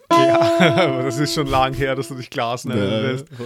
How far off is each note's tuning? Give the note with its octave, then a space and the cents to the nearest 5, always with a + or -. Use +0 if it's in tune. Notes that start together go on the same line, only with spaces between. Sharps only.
E4 +30